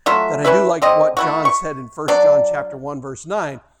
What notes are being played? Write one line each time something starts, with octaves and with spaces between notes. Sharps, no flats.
F#3 A3 F4 E5
C#4 E4 B4 E5
D3 C4 D#5
A3 E4 F#4
C#6
F#3 D4 D5